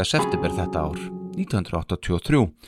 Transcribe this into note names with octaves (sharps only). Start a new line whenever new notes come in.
F2 C#3 F#3 F4 G#4 B5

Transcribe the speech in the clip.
september þetta ár, 1983